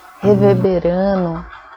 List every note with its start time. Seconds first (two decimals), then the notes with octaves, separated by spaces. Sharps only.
0.25 B2 G#3 C#4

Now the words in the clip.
reverberando